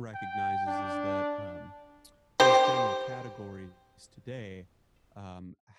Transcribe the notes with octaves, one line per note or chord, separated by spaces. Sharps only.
G5
D4
G4 C5